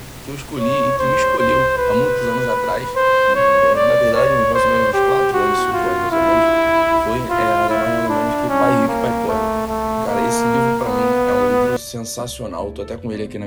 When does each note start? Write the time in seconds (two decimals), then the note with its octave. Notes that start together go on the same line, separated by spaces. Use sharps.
0.59 C#5
0.99 C5
1.39 C5
1.78 B4
2.96 C5
3.35 C#5
3.75 D5
4.14 C#5
4.54 C5
4.93 G4
5.33 F#4
5.72 F4
6.12 E4
7.30 F4
7.70 E4
8.09 D4
8.49 C#4
8.88 A#3
9.28 A3
9.68 A3
10.07 A#3
10.85 B3